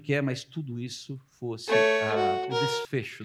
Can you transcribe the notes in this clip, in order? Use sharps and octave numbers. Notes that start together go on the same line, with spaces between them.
A3 C#5
F#4
A#4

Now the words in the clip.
que é, mas tudo isso fosse ah, o desfecho